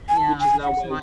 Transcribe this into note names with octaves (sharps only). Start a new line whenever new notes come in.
G#5
A5
G#5
F#5